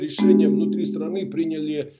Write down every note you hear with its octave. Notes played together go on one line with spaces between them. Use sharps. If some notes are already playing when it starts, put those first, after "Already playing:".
G#3 B3 D4 F#4 G4